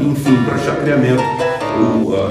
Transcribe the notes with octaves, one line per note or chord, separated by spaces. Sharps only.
E3 G3 F4 F#4
D3
G#2 A#4 A5 A#5
D2 C4 B4 E5 F#5 G#5
F2 A2 D4 D#4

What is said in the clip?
enfim, para chacreamento. O,